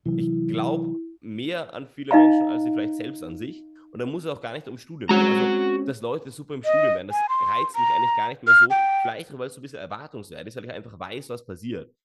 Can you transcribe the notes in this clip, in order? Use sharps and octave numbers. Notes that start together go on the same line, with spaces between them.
C3 E3 F#3 E4
D#4 D#5 F5 A#5
G#3 C4 C#4 F#4 A#5
D#5
G#5
C6
A#5
F6
G5